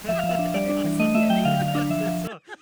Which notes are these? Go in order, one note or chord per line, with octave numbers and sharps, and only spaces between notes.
F3 E5
F3 F5
E5
D4
G3 D5
D4
E3
A3 D#5
A3 E5
F#3 G5
D3 F5
D3
F5
D4
F3 E5
F3